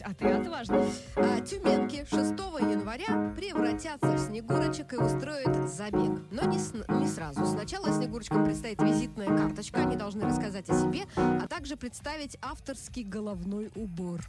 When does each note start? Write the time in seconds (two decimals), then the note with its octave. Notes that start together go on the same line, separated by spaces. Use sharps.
0.22 G#2 F#3 B3 G#4 C#5
0.69 G#2 F#3 B3 G#4 C#5
1.17 G#2 F#3 B3 G#4 C#5
1.64 G#2 F#3 B3 G#4 C#5
2.12 G#2 G#3 D#4
2.59 G#2 G#3 D#4
3.08 G#2 G#3 D#4
3.55 G#2 G#3 D#4
4.02 C#3 F#3 D#4
4.50 C#3 F#3 D#4
4.98 C#3 F#3 D#4
5.45 C#3 F#3 D#4
5.93 G#2 D#3 F#3
6.41 G#2 D#3 F#3
6.89 G#2 D#3 F#3
7.36 G#2 D#3 F#3
7.84 D#3 G#3 D#4
8.31 D#3 G#3 D#4
8.79 D#3 G#3 D#4
9.27 D#3 G#3 D#4
9.74 F#2 D#3 F#3 B3
10.22 F#2 D#3 F#3 B3
10.69 F#2 D#3 F#3 B3
11.17 F#2 D#3 F#3 B3